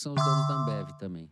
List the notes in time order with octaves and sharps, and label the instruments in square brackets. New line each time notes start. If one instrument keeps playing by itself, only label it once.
[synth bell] D3 E5 C6 D6 E6